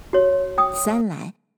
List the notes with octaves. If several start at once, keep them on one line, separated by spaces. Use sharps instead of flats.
F#4 C#5
G5 D#6